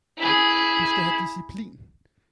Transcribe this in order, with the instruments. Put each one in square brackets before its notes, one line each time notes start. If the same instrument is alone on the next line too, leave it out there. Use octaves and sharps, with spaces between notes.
[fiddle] E4 G#4